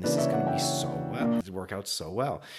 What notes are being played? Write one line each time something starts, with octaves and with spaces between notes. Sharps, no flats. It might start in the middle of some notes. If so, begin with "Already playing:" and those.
C#3 E3 A#3 D4 B4 D5
C#5 E5
D5 F#5
E5 G5
C#5 E5
A#2 A#3 D4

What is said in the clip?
This is going to be so well, work out so well.